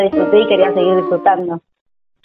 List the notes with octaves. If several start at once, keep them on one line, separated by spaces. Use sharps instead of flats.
D#4
D4 A#4
G#4
G#4
F#4
F4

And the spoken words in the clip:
disfruté y quería seguir disfrutando.